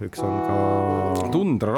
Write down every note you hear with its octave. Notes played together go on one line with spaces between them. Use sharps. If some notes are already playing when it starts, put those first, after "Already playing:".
E3 F#4
D3
C#3
B2